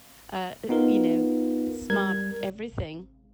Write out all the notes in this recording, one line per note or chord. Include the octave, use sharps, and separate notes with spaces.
B3 D#4 F4 A#4 B4
G3 A#4 G#6